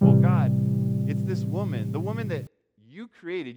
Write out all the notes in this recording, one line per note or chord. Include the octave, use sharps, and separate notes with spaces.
A2 C3 E3 G3